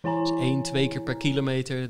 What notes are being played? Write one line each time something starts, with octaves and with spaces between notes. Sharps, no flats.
E3 E4 C#5 G#5 A#5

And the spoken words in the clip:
Dus één, twee keer per kilometer.